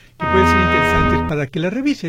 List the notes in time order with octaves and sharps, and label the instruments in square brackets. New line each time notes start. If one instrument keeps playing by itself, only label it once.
[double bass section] E2 [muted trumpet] D#4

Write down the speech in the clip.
que pueden ser interesantes para que la revise.